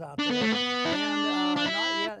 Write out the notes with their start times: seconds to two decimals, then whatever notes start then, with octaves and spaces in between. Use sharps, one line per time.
0.19 D4
0.31 B3
0.41 A3
0.52 B3
0.85 E4
0.92 D4
1.56 D4
1.65 E4